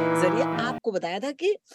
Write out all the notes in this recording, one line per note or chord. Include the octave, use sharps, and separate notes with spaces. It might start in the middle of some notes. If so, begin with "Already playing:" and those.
Already playing: A#2 E3 A#3 D#4 A#4
E2 D#3 A#3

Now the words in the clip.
ज़रिए आपको बताया था कि